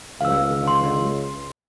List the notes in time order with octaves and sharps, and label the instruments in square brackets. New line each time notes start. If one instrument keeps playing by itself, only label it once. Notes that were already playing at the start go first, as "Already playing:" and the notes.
[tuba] C#2 [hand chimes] F5 E6
[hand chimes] C6